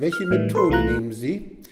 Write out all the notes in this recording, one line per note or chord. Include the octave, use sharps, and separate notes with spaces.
F6
A2 D#3 E3 G3
A4 B4 C6
C2 E3 A3 F4 A#5 F#6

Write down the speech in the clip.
Welche Methode nehmen Sie?